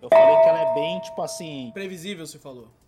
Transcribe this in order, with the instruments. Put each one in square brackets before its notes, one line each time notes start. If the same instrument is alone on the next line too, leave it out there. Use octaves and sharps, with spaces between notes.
[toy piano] E5 A#5